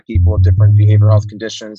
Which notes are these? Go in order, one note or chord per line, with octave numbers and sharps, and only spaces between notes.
F2
F#2
G#2